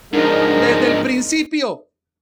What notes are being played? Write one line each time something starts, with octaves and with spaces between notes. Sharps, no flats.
G#2 F3 G#3 D4 D#4 A#4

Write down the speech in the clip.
desde el principio.